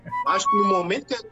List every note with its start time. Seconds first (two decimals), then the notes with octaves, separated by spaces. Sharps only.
0.09 B5
0.26 C#6
0.43 C#6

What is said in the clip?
Acho que no momento que